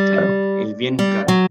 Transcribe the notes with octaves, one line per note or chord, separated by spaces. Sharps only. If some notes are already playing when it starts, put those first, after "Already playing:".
Already playing: G3
G3
F#3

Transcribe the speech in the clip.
Claro, el bien claro.